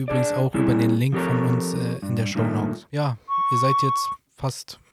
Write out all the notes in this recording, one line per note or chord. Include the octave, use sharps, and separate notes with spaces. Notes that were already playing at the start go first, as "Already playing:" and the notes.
D4 G#4 D5
G3 C4 C#4 E4 G#4
F3 C4 G4 A4 A#4 C#5
G2
G2 A#2 D#3 A3
C#6